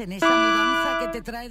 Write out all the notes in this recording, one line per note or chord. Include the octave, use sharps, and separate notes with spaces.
E4 D6 F#6